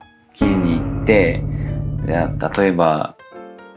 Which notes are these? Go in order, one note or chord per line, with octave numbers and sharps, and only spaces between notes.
D1 G1 C#4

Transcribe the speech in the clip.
切りに行って、で例えば